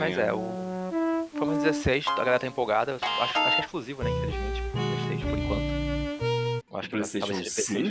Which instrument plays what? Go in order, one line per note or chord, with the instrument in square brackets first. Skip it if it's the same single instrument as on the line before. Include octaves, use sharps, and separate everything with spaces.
[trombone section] F#3
E4
D4
[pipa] C#3 C6
[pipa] G#3 A#3 [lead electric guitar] F#4 C5
[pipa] A#3 D#4 A4 [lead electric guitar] F5
[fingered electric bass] D#2 C3 E3 [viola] B4
[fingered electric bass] A#1 [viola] G4
[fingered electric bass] B2 D#3 F#3 [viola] G#3 F#4
[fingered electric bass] G1 D2 C3 [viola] D4
[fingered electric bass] A#1 D3
[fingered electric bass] B2 [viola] A#4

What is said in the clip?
Mas é, o. Fantasy 16, a galera tá empolgada. Acho, acho que é exclusivo, né? Infelizmente, pro PlayStation, por enquanto. Eu acho que PlayStation talvez seja PlayStation.